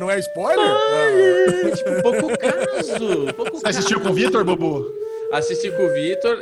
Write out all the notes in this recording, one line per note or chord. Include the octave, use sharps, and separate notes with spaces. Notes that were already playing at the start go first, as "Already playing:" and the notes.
Already playing: D5
B4
C5
C#5
C5
C5
C#5
C5
C#5
C5
A#4
G#4
A4
G4
G#4
A4
G4
F#4
E4
F#4
G#4
A4
G#4
A4
A#4
C5
C#5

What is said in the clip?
não é spoiler? Ah. tipo, pouco caso. Pouco Você assistiu com o Vitor, Bobo? Assisti com o Vitor,